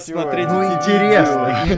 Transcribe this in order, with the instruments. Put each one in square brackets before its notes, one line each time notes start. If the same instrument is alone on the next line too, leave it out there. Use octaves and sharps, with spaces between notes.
[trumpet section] C#4 G4 D5 F#5